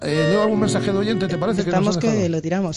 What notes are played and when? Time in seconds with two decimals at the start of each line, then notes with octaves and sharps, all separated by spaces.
0.12 A#4 D5
0.52 A#2 C#3 F#4
1.06 F#4
1.44 F3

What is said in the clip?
Eh, ¿Leo algún mensaje de oyente, te parece? Estamos nos que lo tiramos.